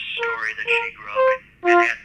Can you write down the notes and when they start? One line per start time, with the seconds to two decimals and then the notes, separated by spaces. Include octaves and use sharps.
0.19 A#4
0.67 A#4
1.16 C5
1.65 F4